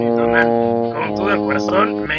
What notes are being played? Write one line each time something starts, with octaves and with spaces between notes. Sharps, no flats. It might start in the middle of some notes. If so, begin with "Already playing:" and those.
Already playing: A#2
G#2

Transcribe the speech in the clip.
y donan con todo el corazón, me